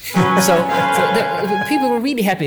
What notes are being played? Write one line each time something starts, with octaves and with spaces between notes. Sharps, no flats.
F#3 C#4 B4 G#5
C#4 A4 B4 C5 F5 G#5
G#5